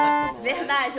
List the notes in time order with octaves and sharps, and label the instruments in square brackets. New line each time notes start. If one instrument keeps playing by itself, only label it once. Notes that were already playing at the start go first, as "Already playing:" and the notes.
Already playing: [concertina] D4 A5 C6